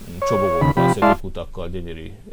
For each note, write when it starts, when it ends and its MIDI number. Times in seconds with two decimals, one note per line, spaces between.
0.22 0.61 73
0.61 0.71 39
0.61 0.71 49
0.61 0.71 83
0.77 0.92 48
0.77 0.92 53
0.77 0.92 67
0.77 0.92 83
1.02 1.12 56
1.02 1.12 64
1.02 1.12 74
1.02 1.12 77
1.02 1.12 81
1.02 1.12 84